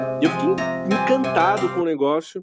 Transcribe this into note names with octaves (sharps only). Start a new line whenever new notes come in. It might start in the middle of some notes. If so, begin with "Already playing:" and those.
Already playing: C3 G#3
F3 G#3 C4 G#5
C3 A#5
G3 C4 G#5
C3 G#5
G5
G3 C4 F5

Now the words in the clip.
eu fiquei encantado com o negócio.